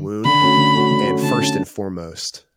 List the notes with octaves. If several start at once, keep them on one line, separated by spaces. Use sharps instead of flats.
D3 B5
A3 C#4 F#4
D3
A3 C#4 F#4
D3
A3 C#4 F#4
D3 A5
A3 C#4 F#4